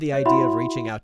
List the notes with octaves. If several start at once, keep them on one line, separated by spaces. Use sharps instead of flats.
C#5
E4 F#4 E5 F#5 B5 C6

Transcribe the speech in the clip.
the idea of reaching out